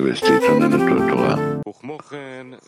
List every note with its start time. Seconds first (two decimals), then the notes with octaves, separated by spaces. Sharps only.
0.22 C4 A4
0.41 B4
0.47 C4
0.60 F4
0.71 F3 F4
0.78 G4
0.97 A3 G4
1.17 G4
1.23 D3
1.35 A4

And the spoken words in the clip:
vestito nella tua Torah.